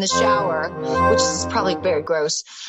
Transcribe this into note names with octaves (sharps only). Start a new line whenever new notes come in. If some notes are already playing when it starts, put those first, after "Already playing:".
F2 C5
C3 D#3
F2
C3 D#3
F2 C5
D#3
F2
D#3
G2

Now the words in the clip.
the shower, which is probably very gross.